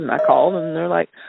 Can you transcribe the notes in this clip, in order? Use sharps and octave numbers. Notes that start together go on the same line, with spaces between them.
D#5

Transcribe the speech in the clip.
And I called, and they're like,